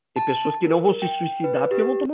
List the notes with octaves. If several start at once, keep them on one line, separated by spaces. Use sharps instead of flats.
A5
A#4
G5
B4
G4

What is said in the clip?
Tem pessoas que não vão se suicidar porque vão tomar